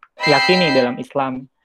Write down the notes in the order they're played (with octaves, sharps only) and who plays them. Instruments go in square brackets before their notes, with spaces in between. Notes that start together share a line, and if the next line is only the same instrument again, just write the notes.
[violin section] D#5 G5 B5 E6 G6 C7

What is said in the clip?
yakini dalam Islam